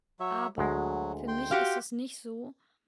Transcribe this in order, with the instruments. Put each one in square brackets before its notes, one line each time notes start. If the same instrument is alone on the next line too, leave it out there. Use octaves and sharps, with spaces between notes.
[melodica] F#3 C#5 E5
[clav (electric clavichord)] D2 G#3 [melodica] F#3
[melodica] G5 C6
[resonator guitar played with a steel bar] F#4 G4 F5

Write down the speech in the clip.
Aber für mich ist es nicht so,